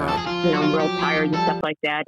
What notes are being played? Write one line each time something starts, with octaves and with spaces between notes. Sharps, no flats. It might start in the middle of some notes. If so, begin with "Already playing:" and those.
Already playing: F3
A4
G#4
F3 F4
F#3
F#4
F4
G4
F3
F3
G3 A4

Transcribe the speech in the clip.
Uh, you know, real tired and stuff like that.